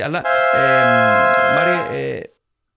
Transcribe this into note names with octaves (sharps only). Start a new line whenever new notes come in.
C5 E5 F5 G#5 C6